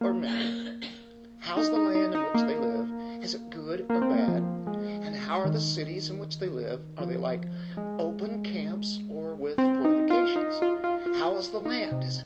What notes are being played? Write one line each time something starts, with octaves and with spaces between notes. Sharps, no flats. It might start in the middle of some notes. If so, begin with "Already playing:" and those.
A#3
D#4
D#4
D#4
D#4
A#3
A#3
C4
A#3
F3
G#3
D#3
F3
G#3
C4
D#4
F4
D#4
F4
F4
F4
D#4
C3